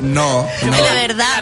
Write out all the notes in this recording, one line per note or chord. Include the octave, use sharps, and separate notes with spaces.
C5
A4 D#5 F#5 B5
G4 B4 C#5 B5
D4 G4 D5
F#4 G4 A#5